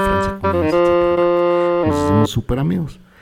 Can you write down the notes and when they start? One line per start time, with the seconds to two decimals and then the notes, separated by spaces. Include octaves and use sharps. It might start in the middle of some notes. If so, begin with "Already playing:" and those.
Already playing: G3
0.44 G3
0.53 F3
0.62 D#3
0.72 F3
1.17 F3
1.83 D#3
1.89 D3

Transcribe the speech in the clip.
Francia con ellos, etcétera. Nos hicimos súper amigos.